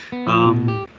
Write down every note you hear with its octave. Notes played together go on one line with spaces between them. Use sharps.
B3
F3
B2
G4